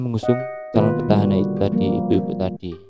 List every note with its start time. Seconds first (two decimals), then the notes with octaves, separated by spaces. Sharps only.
0.23 D#5 F#5
0.74 B2 D#3 A#3 B3 F4 B4
1.09 D3 G3 F#4
1.72 F3 G3 A#3